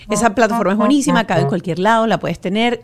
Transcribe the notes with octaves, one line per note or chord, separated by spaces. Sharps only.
G#3
A#3
G#3
F3
C#3